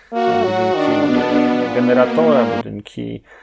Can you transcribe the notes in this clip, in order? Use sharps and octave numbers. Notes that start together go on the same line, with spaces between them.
A#3 F#4
F#3 F#4
D#3 D4
B2 B3
A#2 B3
B2 A#3
A#2 A#3